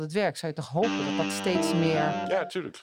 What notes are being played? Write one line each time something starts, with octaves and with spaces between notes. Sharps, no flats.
G2 D4
D#3 E4
F#3 F#4 F5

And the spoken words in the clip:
het werkt, zou je toch hopen dat dat steeds meer ja, tuurlijk.